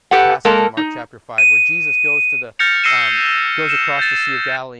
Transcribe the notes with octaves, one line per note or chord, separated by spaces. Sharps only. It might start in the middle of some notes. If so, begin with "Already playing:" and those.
G4 A4 B4 F#5
G#3 A#3 A4 A#4
D#4
D#7
F6 G6 A6 A#6 C#7 F7
E6 A#6 C7 C#7 D#7 E7
E7
G6 A6